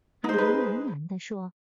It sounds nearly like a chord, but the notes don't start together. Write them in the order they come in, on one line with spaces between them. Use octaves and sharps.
D#4 C5 G#4 B4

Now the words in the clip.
矮人喃喃地说。